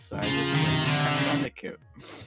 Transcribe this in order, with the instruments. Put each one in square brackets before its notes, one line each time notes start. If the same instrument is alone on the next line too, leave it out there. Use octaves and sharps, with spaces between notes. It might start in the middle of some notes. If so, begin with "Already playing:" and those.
[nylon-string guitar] D3
[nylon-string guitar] C#3 [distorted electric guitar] F3
[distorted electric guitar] D#3
[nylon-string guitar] C#3
C3
[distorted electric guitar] D3
C#3
D3